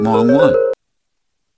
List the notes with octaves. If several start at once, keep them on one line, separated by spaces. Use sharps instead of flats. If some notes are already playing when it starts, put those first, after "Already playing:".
Already playing: G#4
A#4
C#5
C5
A#4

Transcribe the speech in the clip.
more than one.